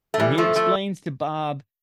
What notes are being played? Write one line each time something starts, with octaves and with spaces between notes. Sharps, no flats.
A3
E3 G3
F3 A3
F3 A3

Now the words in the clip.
and he explains to Bob